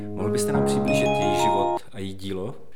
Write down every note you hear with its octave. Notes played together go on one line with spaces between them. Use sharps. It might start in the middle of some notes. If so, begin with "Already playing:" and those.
Already playing: G#2
G#3
C#2
C#3 D#5
G#5
F4 G#5
A#5
F4